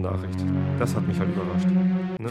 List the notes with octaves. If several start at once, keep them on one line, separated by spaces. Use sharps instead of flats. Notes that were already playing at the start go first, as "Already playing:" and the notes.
Already playing: F#2
C#3
F3
F#3
F#3